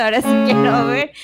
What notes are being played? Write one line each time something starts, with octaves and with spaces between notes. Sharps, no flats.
A3 C#4
C#3 G#4